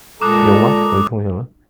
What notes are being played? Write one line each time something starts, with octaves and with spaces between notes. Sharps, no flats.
A#2 G#3 A4 A#5 D6 D#6 F#6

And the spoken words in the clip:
요마? 우리 통신은?